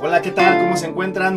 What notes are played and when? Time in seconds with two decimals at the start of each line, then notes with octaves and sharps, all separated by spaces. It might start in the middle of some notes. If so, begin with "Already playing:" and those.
Already playing: G4
0.39 F4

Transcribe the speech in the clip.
Hola, ¿qué tal? ¿Cómo se encuentran?